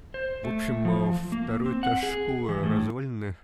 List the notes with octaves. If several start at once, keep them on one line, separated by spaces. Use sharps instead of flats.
C5
A3
F3
A#3
C4
F#5
G#4
E3
A2